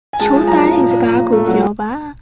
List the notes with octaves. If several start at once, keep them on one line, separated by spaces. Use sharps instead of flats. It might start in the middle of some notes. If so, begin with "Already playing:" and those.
G#5
G#3 A5
F3
F#2 A#5
F3
A#2
A#2
A#2
A#2
A3
F#3